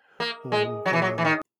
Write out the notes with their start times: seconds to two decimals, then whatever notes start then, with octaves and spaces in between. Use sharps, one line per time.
0.20 A#3
0.52 G#3
0.86 F#3
0.93 E3
1.02 F#3
1.18 E3
1.25 D#3